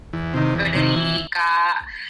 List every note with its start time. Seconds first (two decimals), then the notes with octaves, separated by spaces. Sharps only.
0.13 E2
0.34 C3 D#3
0.55 E2
0.75 C3 D#3
0.96 E3